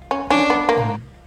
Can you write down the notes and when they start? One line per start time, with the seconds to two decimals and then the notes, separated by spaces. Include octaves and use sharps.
0.11 C#4
0.30 C#4 D4
0.50 B3
0.69 A#3